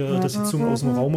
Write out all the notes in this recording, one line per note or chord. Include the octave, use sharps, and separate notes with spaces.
F#3
G#3
A#3
B3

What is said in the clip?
der, der Sitzung aus dem Raum